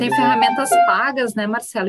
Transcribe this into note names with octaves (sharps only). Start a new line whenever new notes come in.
A5
G5
F5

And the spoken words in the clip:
Tem ferramentas pagas, né, Marcelo?